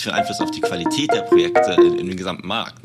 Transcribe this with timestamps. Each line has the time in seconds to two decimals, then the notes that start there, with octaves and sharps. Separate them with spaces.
0.17 C5 F5
0.41 D#4
0.63 A#4 F5
0.86 D#4
1.09 A#4 F5
1.32 F4
1.55 A#4 D#5 F#5
1.78 F4